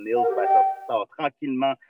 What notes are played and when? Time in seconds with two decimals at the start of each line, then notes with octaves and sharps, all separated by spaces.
0.16 F#5
0.23 A#4
0.29 G4
0.36 D#5
0.43 G5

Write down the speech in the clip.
Nils, ben, ça, ça a tranquillement